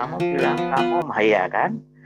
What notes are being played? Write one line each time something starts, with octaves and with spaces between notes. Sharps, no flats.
F3
B3 F4 B4
F3
B3 F4 B4